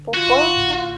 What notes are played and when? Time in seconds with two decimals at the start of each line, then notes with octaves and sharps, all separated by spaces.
0.14 F4 F#4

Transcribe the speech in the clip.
Porquanto